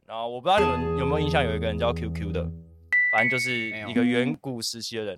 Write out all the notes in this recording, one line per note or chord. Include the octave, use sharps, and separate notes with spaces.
E2 G#4 A5
B6
C#7
B3